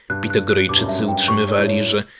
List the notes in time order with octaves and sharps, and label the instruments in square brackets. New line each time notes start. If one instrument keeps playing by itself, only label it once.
[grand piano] G2 [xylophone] F#6
[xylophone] F#6
F#6
[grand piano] G2 [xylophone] D6
[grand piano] F#2
G2
[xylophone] E5
[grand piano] G2
[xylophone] G5
[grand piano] G2 [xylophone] C#6
[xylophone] C#5
[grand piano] A2
[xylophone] C#5